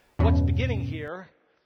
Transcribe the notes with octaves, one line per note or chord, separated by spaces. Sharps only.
E2 G2 B2 C#4